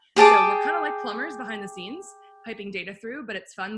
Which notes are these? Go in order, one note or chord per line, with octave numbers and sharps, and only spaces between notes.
G4 G#4 A5 D6